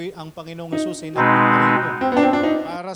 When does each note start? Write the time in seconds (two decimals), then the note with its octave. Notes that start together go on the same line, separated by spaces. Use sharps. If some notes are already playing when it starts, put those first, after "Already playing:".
0.73 D#4
1.15 B2 G#3 C4 D#4 B4
2.01 C4
2.12 B3
2.17 D4
2.23 C4
2.33 D4
2.43 D#4